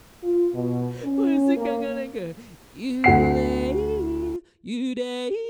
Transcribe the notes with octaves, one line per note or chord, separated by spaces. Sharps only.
F4
B2
C#4
A#3
D2 F#5 C7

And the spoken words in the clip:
或者是刚刚那个 you lay you lay